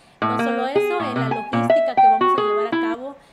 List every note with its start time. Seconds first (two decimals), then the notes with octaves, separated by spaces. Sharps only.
0.22 A2
0.39 A#3
0.76 G#4
1.00 A2
1.16 C3
1.31 G#5
1.53 A#2
1.70 E5
1.97 G5
2.21 F#4
2.38 G#4
2.72 E4